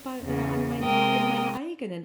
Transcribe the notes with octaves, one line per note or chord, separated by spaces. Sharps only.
E2 C#3
C3 G#3 A#4 G5 D#6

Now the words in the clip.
an meiner, in meiner eigenen